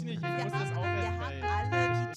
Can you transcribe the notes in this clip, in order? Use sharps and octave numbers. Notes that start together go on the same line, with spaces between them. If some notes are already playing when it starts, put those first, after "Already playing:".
Already playing: E3
C#3 F4
C#3 G4
A#2
G2 F4
F2
E2 G#4
F2
G#2
A#2 F4
A#2